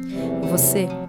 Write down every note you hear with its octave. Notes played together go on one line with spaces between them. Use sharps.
E2 C3 E3 G3
A3
G3
F#3